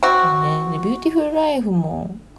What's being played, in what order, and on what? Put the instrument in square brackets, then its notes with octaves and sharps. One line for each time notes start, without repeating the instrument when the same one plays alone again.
[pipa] C4 F#4